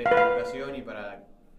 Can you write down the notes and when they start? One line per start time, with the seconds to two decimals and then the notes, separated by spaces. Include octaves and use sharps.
0.06 F5
0.11 B4
0.17 F5